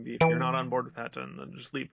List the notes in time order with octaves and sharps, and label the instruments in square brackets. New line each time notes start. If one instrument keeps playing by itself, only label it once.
[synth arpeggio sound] E3 D7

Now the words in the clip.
to be. If you're not on board with that, then, then just leave